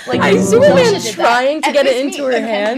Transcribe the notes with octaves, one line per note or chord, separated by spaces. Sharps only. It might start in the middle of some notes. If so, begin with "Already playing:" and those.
B2 F#3
F#3
G3
B2
F3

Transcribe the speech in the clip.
Like I you Superman just did that. trying to And get it it's into me, her and Ken hand.